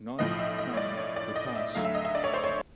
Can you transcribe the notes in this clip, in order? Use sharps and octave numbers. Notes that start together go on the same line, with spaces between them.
B1 A2 F3 D#5
E5
D#5
C#5
D5
C#5
D5
D#5
E5
D2 D3 F#3 A3 F5
E5
D#5
E5
D5
C#5
C5
C#5